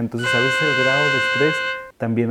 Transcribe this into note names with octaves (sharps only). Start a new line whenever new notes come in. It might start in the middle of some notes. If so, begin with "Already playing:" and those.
C5 F#6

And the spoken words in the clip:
Entonces, a veces el grado de estrés también